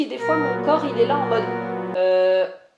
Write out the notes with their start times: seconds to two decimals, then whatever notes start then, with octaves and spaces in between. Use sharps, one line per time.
0.20 A#2 F#3 B3 A#4
1.11 A#4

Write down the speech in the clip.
et des fois mon corps il est là en mode euh,